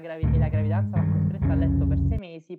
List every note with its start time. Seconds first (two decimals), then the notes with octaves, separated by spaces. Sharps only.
0.23 C#2 A2 D3 D#3
0.53 G#2
0.96 G2 D#3 F#3
1.41 C2 F2 C#3 C#4